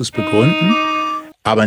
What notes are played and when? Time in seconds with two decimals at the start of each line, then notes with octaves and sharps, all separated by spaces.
0.16 D#4
0.69 D6